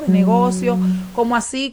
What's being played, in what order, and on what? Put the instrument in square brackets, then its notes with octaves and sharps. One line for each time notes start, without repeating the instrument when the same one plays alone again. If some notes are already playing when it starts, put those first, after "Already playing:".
[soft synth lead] F#3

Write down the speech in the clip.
de negocio, como así